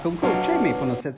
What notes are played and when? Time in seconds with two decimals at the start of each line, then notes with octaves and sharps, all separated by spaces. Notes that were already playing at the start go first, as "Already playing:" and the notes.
0.22 B2 F#3 D4 F5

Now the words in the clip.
För hon coachar mig på något sätt.